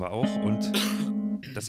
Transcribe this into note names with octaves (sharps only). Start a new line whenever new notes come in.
G#3 A3 C4 D5 D#5